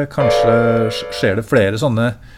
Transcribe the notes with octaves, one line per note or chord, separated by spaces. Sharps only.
A4 B4 C#5 D5 F5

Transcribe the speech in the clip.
Kanskje skjer det flere sånne